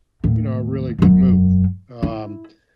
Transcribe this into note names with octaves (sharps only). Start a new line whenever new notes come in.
D#2 A2
E1 F#2
E4